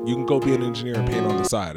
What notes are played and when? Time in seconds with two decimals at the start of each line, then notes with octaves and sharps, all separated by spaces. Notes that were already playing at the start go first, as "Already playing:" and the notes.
Already playing: A#3 F4 G#4
0.42 C#3
0.94 B2 G#3 C#4 F#4
1.12 F3
1.29 F3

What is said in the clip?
You can go be an engineer and paint on the side."